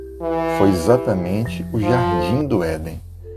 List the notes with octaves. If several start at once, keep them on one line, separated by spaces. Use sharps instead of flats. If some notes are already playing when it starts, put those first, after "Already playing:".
E3
F3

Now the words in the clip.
Foi exatamente o Jardim do Éden.